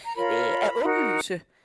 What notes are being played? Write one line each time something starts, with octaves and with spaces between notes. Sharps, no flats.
A#5
F4 A#4 C#5 B5
D#4 F#4 A#4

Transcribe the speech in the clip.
øh, er åbenlyse.